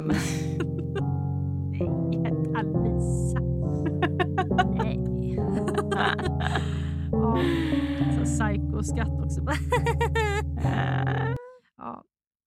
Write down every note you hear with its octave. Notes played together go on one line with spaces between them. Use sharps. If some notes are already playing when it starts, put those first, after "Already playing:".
Already playing: D#3
F2 C3
F#2 C#3
F3
F2 C3 E3
D#3
C#2 C3 F3
F#2 D3
C#2 B2 F#3
F2 D3 G#3
G3
G#3
E2 C#3
D#2 C#3 A3
C4
C#4
C#4
D#2 C#3 D4
D#2 C#3
D#2 C#3
F2 C3 C#4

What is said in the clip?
Men... Nej, Alisa. Nej. ja, så psycho-skatt också. ja.